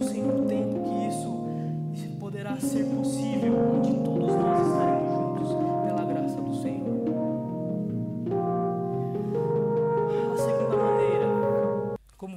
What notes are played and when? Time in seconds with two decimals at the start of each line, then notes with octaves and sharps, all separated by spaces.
0.01 G#3 C4
0.21 A#2 C#4
0.29 C4
0.42 G#3
0.56 C#4
0.64 A#2
0.76 F4
0.84 A#3 D#4
1.04 D#3
1.25 A#3
1.46 D#3
1.67 D#3
1.88 G#3
2.08 C3
2.29 C3
2.50 G3 C4
2.63 C#4
2.71 A#3 C4
2.91 C3 C#4
3.12 C3
3.33 G#3 C4
3.42 A#3
3.52 D#3 C4
3.75 G#3 C#4
3.96 D#3
4.16 F3 F4
4.28 G4
4.37 G#3 F4
4.58 C3 F4
4.66 D#4
4.75 C3 C#4
4.84 D#4
4.99 D#3 D#4
5.20 G3
5.40 C3 D#4
5.50 F4
5.60 C3 D#4
5.82 G#3 F4
5.97 D#4
6.03 A#2
6.10 C#4
6.24 G#3
6.37 C#4
6.45 A#2
6.65 G3 C4
6.86 A#3
7.07 C3 D#4
7.28 C3
7.49 F3
7.69 G#3
7.90 A#2
8.11 A#2
8.26 F4
8.31 F3 G4
8.52 A#3
8.73 C3
8.94 C3
9.14 G#3 G#4
9.35 D#3 A#4
9.55 G#3 A#4
9.76 D#3 A#4
9.97 F3 G#4
10.18 A#3 A#4
10.39 C3 C#5
10.60 C3 C5
10.72 G#4
10.80 G#3 A#4
11.01 A#2 G#4
11.13 G#4
11.22 G#3 A#4
11.43 A#2 C#5
11.63 G3